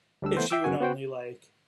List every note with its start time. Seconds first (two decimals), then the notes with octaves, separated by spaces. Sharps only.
0.22 D2 G3 D4 E6
0.37 E3 A3 B3 C5
0.50 E5 G5 D6 E6
0.64 F#2 C#3 B3 F#4 G#5
0.81 B3 F#4 C5 G5